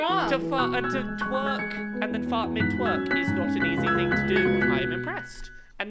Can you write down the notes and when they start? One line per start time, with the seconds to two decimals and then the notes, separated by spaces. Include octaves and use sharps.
0.09 E3
0.25 E3
0.41 E3
0.58 B2 C#6 F#6
0.75 B2
0.84 E6 G#6
0.92 G#3
1.09 G#3
1.21 C#6 F#6
1.26 G#3
1.34 C#6 F#6
1.42 G#3 E6 G#6
1.59 G#3 G#6 C#7
1.76 G#3
1.93 B3
2.10 E2
2.26 E2
2.43 E2
2.60 G#2 F#6 B6
2.77 F#3
2.86 E6 G#6
2.94 C#4
3.11 C#4 F#6 B6
3.27 G#2
3.44 C#4
3.60 C#2 F#6 B6
3.78 C#2
3.86 E6 G#6
3.95 C#2
4.11 C#2 F#6 B6
4.28 F#3
4.36 G#6 C#7
4.45 C#2
4.61 B2 F#6 B6
4.78 B2